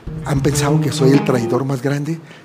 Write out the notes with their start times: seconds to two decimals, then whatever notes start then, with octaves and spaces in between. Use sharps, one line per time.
0.07 D#3
0.22 C3
0.37 C3
0.52 D3
0.68 D#3
0.83 D3
0.98 D#3
1.14 G#3
1.28 G3
1.40 F3